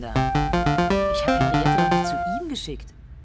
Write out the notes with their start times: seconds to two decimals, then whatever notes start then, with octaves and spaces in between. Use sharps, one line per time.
0.16 C3 G5
0.35 D3
0.53 F3 F5
0.66 D3
0.78 F3
0.90 G3 D5
1.28 C4 F5
1.40 C3
1.54 D3
1.66 D3 G5
1.78 F3
1.91 F3
2.04 F5